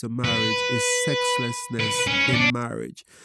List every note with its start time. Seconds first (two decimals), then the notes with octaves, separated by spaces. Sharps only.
0.24 B4
1.80 B4
2.07 C#4
2.33 D4